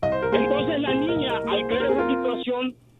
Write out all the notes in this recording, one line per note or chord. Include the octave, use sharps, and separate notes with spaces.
C2 D#5
C5
A#4
A#3 G#4 C5
A#2
C2 G#4 C5
A#4 D#5
C2
A#4 D#5
A#3
G#4 C5
D#2 C5
A#4
G#4
C4 F4 A#4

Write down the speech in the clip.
Entonces la niña, al ver esa situación,